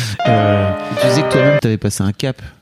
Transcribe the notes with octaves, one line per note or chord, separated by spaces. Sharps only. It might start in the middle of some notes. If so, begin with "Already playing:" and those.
F5
D3 G#3 D#5
D5
C3 G3 D#5
C5
D5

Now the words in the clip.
Euh, Et tu disais que toi-même t'avais passé un cap